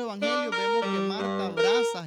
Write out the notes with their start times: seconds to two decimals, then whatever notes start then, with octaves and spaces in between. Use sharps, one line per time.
0.22 D4
0.53 A#4
0.82 G3
1.19 G2
1.57 A#4